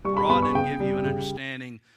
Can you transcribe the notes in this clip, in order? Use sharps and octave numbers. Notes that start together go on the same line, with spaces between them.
G3 C#6
B5
B3 B5
C#6
C#3 G5
G3
C#3